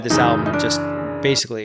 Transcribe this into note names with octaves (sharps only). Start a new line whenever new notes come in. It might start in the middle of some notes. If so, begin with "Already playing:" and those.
F#2 C#3 E3 D#4
D#4
D4